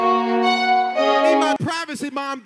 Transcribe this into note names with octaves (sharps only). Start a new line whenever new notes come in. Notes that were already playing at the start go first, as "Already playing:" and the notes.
Already playing: A#3 F#4
F#5
C#4 G#4 D#5